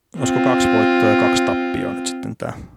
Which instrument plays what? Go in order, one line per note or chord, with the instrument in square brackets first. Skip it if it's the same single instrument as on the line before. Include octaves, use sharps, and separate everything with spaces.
[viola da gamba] C4 F4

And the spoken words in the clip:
olisiko kaksi voittoa ja kaksi tappioa nyt sitten tämä